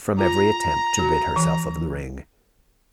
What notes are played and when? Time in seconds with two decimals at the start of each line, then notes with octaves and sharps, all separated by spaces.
0.19 F4 A#5
0.99 F#4
1.36 E3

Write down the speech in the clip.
from every attempt to rid herself of the ring.